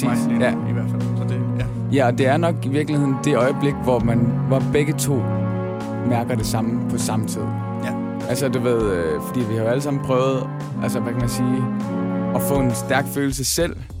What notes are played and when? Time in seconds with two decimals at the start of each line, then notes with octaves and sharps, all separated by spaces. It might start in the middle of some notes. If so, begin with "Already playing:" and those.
Already playing: D#3 G3 A#3 C#4
0.61 A#2 F#3 B3
1.74 A#2 F#3 A#3
2.86 D3 G3 A#3 C#4
3.98 C#3 F#3 B3
5.11 A2 F#3 A3 C#4
6.23 A#2 F3 G#3 B3
7.35 A2 F#3 A#3 C#4
8.47 D#3 F#3 A3 C4
9.60 D3 G3 C4
10.73 B2 G#3 C4
11.85 A#2 F#3 A3 C#4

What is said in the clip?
som mig lige nu, Ja. i hvert fald? Så det, ja. Ja, og det er nok i virkeligheden det øjeblik, hvor man hvor begge to mærker det samme på samme tid. Ja, Altså, du ved, øh, fordi vi har jo alle sammen prøvet, altså, hvad kan man sige, at få en stærk følelse selv,